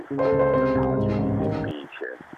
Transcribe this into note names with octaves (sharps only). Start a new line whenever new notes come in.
C#3
C5
A4
C#2
C5
C3 C5
C2
G#2
A1
D#3